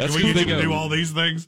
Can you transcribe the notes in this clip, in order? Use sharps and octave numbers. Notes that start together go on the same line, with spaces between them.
A3
F3
G2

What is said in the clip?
That's can we get you to do all these things?